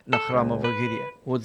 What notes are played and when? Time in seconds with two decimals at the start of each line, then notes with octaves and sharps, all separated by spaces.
0.13 A4
0.34 C#2
0.64 B4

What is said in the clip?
на храмовой горе? Вот